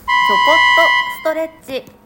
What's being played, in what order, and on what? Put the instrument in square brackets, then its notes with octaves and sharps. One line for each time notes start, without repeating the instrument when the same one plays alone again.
[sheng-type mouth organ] B5 C6